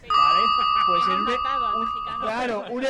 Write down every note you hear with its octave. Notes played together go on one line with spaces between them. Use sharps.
D6 D#6